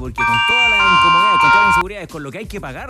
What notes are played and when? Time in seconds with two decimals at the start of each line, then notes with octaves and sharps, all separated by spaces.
0.18 A#5 D6 G6 D7
0.34 F7
0.49 D7
0.59 D7
0.69 F7
0.79 C6 F6
1.40 A#5 F6 D7